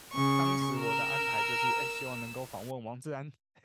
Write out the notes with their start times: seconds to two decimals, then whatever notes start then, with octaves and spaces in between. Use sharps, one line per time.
0.12 C#3 C#6
0.77 A#4 E6